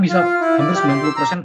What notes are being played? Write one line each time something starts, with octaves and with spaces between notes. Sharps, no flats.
F4
F4
E4
D5
G4
C6
E6
A#5